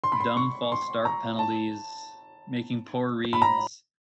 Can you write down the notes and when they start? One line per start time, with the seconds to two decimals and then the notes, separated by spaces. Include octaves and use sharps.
0.04 C6
0.12 B5
0.20 C6
0.37 C#6
0.72 C6
1.05 A#5
1.39 A5
3.33 B5
3.42 A#5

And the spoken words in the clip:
Dumb false start penalties, making poor reads,